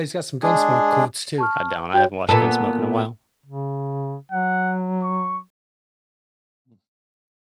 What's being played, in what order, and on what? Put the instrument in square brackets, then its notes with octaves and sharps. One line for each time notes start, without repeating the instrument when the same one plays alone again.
[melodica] G#3 D4 G#4
[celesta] A5 C#6 F6
[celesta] F#4 C#5 [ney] G5
[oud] A#2 B3 A4
[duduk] C#3
[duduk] F#3 [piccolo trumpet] F#5
[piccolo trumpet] C#6